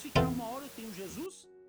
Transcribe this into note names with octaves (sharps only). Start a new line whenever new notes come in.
B3 C4 E4 F4 A4